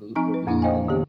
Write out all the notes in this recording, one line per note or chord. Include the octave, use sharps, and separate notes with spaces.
F3 C4 D#4 G#5 A#5 C#6
B4
F2 A#2 A#3 D4 E4
C5 D#5 F5 G5 G#5
D#3 B3 G4